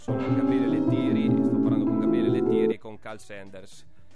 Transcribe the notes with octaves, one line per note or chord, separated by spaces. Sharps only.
C3 C4
C3 C#4
C3 C#4
E3 D#4
C3 E4
A3 E4
C3 C#4
A3 C#4
C3 D#4
A3 E4
E3 F4
C3 F#4
A3 A4